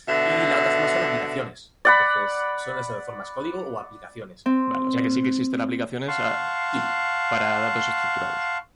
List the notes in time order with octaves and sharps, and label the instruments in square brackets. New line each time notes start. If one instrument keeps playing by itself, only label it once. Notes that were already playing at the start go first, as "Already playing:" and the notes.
[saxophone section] B2 D3 E5
[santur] D5 F#5 B5
[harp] C4
[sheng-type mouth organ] F5 F#5 A5 C6 C#6